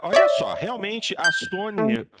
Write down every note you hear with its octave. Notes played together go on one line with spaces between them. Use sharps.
C#5 D5 E5
G6
A3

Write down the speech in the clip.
olha só, realmente a Sony